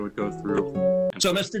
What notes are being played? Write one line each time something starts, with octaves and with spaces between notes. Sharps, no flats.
E3 F#4
C#3 A4
F#3 C#5